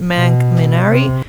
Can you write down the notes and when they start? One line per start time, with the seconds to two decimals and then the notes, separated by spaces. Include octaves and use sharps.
0.16 B2
0.88 C3